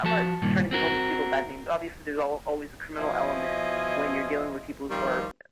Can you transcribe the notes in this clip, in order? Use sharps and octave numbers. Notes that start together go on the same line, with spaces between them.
F3 F#4 A5
G2 A#2 D#3
C4 F#4 A#4
B2 F3 E4 D#5 G#5
D#3 F3 G3 C4